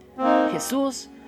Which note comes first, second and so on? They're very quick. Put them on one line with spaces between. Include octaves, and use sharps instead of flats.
C4 A#3 D#4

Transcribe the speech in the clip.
Jesús,